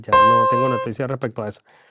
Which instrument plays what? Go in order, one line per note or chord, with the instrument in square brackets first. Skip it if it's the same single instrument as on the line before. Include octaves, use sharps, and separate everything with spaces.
[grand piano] C5